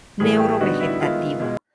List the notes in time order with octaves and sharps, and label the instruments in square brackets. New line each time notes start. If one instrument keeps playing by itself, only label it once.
[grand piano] A2 E3 G3 A#3 G#4
G4
D3 G3 B3 D#4 F#4
E4
D#3 G#3 B3 E4 F4
B2 G#3